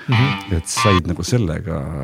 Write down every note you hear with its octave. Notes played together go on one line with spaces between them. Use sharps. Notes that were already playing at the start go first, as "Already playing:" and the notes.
G2
A#2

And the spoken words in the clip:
Mm, -hmm. et said nagu sellega